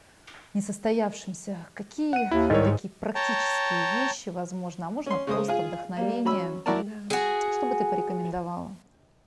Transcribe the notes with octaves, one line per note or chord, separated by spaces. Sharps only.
F#5 D#7
D#2 E4
C2 G#2 D#3 A#4 C#5 D#5
C#5 G5 A5 A#5
C#4 C6
C#3 G#3 C5 D#6
F4 G#4
G3 A#3
F#3 C#4 B5 E6
F#2 E4 F#4 A#4 D5 A5
F#4 G#4